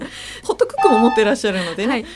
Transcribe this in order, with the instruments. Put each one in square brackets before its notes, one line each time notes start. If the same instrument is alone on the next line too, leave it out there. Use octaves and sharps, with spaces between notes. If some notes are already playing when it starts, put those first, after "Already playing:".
[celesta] G5 D#6 [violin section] A5